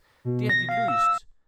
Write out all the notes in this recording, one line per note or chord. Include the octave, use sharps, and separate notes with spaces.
B2
A#6
F5
E6